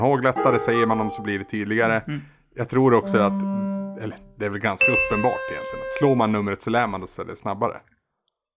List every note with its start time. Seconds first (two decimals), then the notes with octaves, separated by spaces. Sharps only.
0.36 G4 G#4 A#4
0.74 D6
0.89 G5
3.02 G3
4.81 C5 E7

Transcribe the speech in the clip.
ihåg lättare. Säger man dem så blir det tydligare. Mm. mm. Jag tror också att, eller det är väl ganska uppenbart egentligen. Att slår man numret så lär man sig det snabbare.